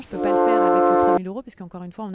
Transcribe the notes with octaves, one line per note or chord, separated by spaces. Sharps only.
D4 F4 A4 C5